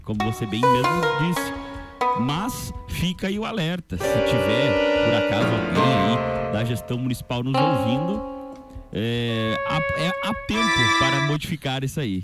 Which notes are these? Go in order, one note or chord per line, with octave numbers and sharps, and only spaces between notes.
F#4
B4
F4
A#4
C#4
B3
G3 C#4 D4 G4 A#4 B4 D5
F#2 A2 F3 A3 F6
C3 A3 A#3 A4 C5 D#5
C4 C#4
C#5
E4 D6 A6 B6